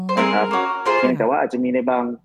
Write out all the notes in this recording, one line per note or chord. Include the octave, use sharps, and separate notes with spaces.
C5
C4 F4 G#4 A#4
A#3 C#4 F#4
A#3 F4 G#4 C5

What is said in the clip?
นะครับเพียงแต่ว่าอาจจะมีในบาง